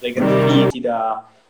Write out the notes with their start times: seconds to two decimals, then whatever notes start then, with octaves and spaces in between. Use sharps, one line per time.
0.17 C3 D#3 G3